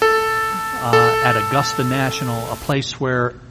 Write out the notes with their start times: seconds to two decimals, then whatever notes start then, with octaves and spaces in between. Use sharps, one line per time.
0.02 A4
0.93 A4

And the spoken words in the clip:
uh, at Augusta National, a place where